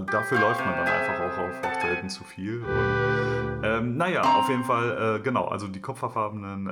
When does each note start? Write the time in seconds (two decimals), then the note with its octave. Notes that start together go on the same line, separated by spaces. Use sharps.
0.08 G4
0.33 C5 F5 C#6
0.58 C3
0.86 G#4 E5 G#5
1.63 A4 F#5 A5
1.81 G#5
2.66 D2 A#2 G4 B4
4.23 C4 A#5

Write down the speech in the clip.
dafür läuft man dann einfach auch auf Hochzeiten zu viel und ähm, naja, auf jeden Fall, äh, genau, also die kupferfarbenen